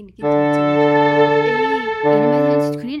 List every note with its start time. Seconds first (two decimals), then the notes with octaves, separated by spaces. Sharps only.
0.24 D3 A4
2.05 D3